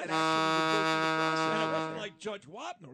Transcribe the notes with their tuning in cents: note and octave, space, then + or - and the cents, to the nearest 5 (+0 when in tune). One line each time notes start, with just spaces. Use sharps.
D#3 +45